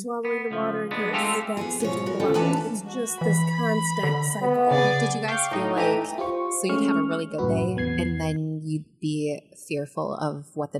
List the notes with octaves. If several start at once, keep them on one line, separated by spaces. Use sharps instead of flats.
B3
C#2 F3
G#3 B3 D4
G#3 A3 C4 F4 G4 A4
B3 G#4
G#2 B2 F3 C#5
F#4 A#4
D#2 D3 C#4 F4 A4 C5
E3 C#4 D4 B4 A5 A#5
F#4
E3 B5
D3
B3
C#3 G#4 D5
F5 G5 C#6 D6 G6
A2 D#4
E3 A3 G4 A#5 D#7
F4 G4 C5 C#6
G#3 A3 C#4 C#6 F6
C2 F#2 A2 F#4 B4
B1 E2 B3 G#6 C7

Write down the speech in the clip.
swallowing the water and your and your back sinking below. It's mm-hmm. just this constant cycle. Did you guys feel like so you'd have a really good day and then you'd be fearful of what the